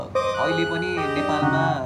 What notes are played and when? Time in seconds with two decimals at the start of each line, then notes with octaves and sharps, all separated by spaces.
0.15 C5 D#5 D6 D#6
0.34 F#6
0.51 G#4
0.97 G4 D#5
1.17 D4
1.42 C#3 D#4 F#4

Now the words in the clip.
अहिले पनि नेपालमा